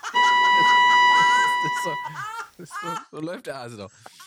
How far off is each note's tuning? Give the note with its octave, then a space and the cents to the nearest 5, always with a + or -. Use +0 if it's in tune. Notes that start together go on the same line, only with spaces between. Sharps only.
B5 -10